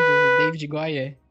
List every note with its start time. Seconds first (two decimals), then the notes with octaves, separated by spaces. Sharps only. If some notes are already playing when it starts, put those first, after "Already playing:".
Already playing: B4